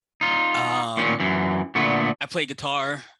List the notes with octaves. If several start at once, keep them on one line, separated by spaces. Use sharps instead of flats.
D#4 F4
A#2 D#3 C#4
F#2 E3
A#2 D3 A3 B3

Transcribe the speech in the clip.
Um, I play guitar.